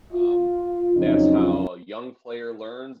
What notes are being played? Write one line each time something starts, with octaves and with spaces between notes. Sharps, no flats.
F4
F2 C#3 F#3 C#4 D#4
F4